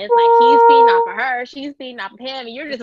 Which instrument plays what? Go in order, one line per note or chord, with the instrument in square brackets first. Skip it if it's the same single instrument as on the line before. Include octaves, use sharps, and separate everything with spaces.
[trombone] A#4